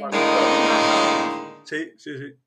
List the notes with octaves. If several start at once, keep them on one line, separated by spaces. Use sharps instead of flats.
A2 D3 D#3 G#3 A#3 D#4